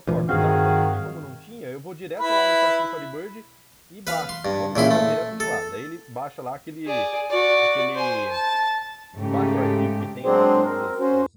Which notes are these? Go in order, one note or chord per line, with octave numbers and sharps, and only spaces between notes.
D2 A#2 E3
G2 D#3 C4 F#4 G#4 F5
E4 B4 B5
B4 F5
C6
G2
A#2 C#3 E4 C6
A3
A4
G#4 D5
F#4 D5
C5 G#5
A5
G#2 C#3 A3 G4
F#3 G#3 C4 D4 G#4 C5
C4 A#4
C#4 F#4 C5